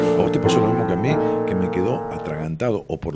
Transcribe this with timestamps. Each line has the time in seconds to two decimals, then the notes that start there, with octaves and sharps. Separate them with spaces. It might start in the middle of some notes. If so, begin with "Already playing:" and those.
Already playing: A#2 F3 A3 D4 A4
0.46 A2 F3 A3 C4
1.07 A#2 A3 D#4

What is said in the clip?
A vos te pasó lo mismo que a mí, que me quedó atragantado, o por